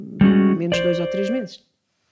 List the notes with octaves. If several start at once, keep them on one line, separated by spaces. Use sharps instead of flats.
G3 G#3 C#4 F#4
C5 D5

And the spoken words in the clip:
menos dois ou três meses.